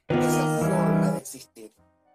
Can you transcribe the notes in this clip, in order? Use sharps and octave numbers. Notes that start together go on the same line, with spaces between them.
D#3 A#3 B3 F4 B4
A#4 D#5
E3 G3 C#4